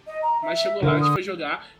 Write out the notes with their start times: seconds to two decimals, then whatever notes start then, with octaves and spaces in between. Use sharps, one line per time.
0.07 D#5
0.22 A#5
0.42 E5
0.83 D3 A#4
1.01 D#6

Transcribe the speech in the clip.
Mas chegou lá, a gente foi jogar.